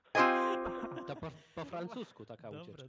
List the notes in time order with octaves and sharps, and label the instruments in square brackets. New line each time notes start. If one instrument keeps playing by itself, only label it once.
[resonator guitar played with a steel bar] C4 F4 G4 C5 D#5 G#5